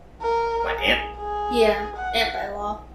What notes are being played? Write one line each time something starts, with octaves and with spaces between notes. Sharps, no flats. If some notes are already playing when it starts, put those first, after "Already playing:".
A#4
G#4
G#4
F#5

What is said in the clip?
My aunt? yeah, Aunt by law.